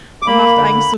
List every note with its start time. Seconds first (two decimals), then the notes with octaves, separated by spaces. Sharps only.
0.22 D6
0.27 A#3 B5
0.57 D3